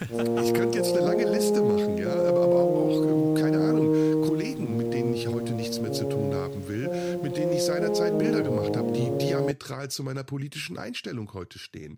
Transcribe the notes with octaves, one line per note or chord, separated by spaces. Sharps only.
A#2
F3
G#3
F3
D#3
A#2
A#2
A#2
C#3
F3
F3
G#3
D#3
G#2
A#2
C#3